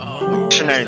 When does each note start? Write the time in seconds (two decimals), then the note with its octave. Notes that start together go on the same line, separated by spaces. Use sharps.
0.21 G4
0.27 F#3
0.33 A3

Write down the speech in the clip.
Oh, one but you're more. just